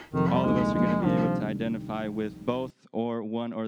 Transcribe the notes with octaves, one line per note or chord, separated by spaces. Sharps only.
F2 C3 D#3 F3
G3
D2 C3 F3 G#3 A#3 D#4
D3 F3 G#3 A#3
C3 D#3 F3 G3 D4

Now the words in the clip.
all of us are going to be able to identify with both or one or